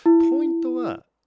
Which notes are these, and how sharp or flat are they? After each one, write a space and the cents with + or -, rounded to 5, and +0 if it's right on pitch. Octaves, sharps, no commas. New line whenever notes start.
E4 +15